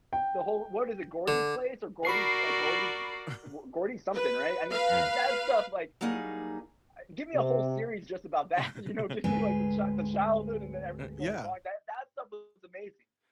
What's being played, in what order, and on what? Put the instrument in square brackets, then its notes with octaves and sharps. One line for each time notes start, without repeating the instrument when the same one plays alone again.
[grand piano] G5
[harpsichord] D3
[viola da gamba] F#4 A#4 D5 [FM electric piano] B5 C#6 C7
[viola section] B4
B4 F5
[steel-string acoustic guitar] F#3 G3 A#3 D#4 G#4
[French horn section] C3
[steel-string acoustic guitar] D2 G#2 G#3 C4 B4 G#5